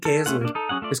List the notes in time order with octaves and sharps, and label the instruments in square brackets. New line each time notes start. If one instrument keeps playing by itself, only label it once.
[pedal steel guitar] A4
A3 C#4 F4 F#5
A#3 D4
D#4 A4
F#3 C#4 G#4 F#5
A3 F4 D5